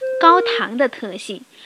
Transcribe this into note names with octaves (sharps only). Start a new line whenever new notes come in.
C5
A#4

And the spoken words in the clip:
高糖的特性，